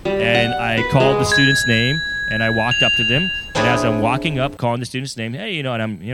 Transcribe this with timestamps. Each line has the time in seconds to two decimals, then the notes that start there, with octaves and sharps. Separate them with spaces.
0.05 G3
0.35 F#5
0.77 B4
1.00 G#3
1.32 G#6
2.71 F7
3.55 C4 D4 E4 G#4 C#5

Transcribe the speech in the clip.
and I called the student's name and I walked up to them. And as I'm walking up, calling the student's name, hey, you know, and I'm, you